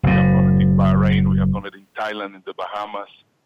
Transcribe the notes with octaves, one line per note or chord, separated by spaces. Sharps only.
F#1 A2